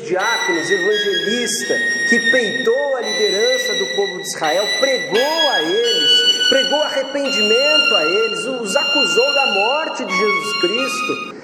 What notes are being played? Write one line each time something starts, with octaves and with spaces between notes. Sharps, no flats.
B6
A#6
G#6
A#6
B6
B6
G#6
F#6
F6
F6
C#6
F6
D#6